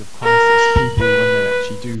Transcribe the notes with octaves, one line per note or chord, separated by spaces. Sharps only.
A#4
B4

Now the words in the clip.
of crisis, people when they actually do